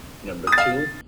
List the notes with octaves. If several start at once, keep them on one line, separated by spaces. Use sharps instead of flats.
D#6
A6
F5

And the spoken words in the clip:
Number two,